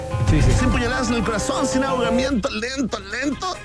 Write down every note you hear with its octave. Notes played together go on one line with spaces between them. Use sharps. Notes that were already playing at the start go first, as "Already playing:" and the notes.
Already playing: A2 C3
G#3
A2
B2
D4
B2
D4
G#4
G#3
C3
A3
A3
F3
F3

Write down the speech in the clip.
Sin puñaladas en el corazón, sin ahogamiento, lento, lento.